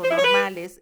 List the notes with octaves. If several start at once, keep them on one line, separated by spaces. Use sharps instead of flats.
C5
E4
C#5
B4